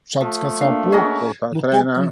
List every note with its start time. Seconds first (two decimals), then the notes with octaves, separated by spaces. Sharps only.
0.20 F3 A3
0.61 A#3 D4 F5
0.92 C#4 F#4 G#4 A#4 D#5